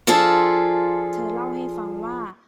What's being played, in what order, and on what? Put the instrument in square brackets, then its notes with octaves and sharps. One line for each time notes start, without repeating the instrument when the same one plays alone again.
[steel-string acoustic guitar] F3 D4 F4 G#4 A4